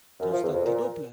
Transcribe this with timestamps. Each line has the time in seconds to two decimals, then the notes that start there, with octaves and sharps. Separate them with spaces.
0.20 F#2
0.31 F3
0.43 E2
0.54 F2
0.65 A#2